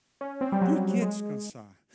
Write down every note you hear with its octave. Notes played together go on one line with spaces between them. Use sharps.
C#4
C4
G3
F#3
G#3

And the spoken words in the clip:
Por que descansar?